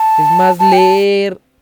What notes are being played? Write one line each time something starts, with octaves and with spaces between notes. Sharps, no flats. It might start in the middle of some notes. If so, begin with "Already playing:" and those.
Already playing: A5
A5
G5
A5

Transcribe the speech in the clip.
Es más leer,